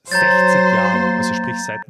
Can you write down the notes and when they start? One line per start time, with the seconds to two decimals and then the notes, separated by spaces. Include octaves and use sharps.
0.12 F#3 C5 C#5 A#5 G6 A6
0.93 A#3